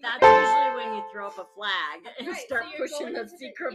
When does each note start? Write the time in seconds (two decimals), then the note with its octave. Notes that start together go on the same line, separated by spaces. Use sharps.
0.22 A4 C5